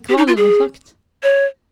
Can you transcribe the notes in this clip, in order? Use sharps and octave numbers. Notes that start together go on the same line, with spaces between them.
G4
D#4
F4
G#4
C#5